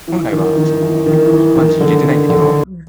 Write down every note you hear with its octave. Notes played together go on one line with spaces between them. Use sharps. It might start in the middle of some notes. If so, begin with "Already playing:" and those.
E3
D#3
D#3
E3
D#3
E3
D#3
D#3
D3
D#3
D3